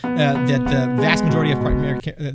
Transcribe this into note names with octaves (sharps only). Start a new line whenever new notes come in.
B3
B3
B3
G#3
B2
B2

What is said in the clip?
Uh, that the vast majority of primary care,